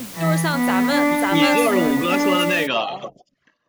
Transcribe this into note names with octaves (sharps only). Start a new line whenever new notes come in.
E3
B3
D4
D4
B3
D4